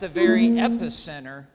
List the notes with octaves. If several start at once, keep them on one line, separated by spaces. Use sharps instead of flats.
F4
A3
A#3